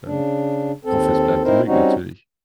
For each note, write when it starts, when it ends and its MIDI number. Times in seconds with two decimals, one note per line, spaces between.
0.06 0.72 49
0.06 0.72 62
0.85 1.42 39
0.85 1.42 60
0.85 1.42 69
1.44 1.61 60
1.44 1.61 63
1.44 1.61 64
1.44 1.61 70
1.44 1.61 72
1.66 1.94 55
1.66 1.94 60
1.66 1.94 61
1.66 1.94 63
1.66 1.94 66